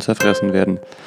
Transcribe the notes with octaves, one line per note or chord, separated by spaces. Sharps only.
C5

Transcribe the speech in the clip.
zerfressen werden.